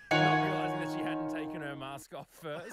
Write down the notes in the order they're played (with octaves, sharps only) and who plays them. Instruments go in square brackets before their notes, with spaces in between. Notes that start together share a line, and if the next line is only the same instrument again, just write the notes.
[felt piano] D#3 F4 [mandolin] C#5 F#5 G#5